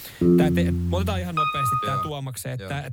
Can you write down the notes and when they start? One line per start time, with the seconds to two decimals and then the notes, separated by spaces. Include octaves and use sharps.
0.21 F2
1.37 D#6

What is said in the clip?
Tää te, otetaan ihan nopeasti tämä. Tuomakseen, että Joo.